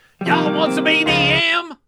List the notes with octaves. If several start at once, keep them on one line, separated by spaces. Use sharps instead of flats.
G3
C3 D#3 F3 A#3
G3
C4
D#4
C#2 C#3 F3 F4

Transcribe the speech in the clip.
y'all want some EDM?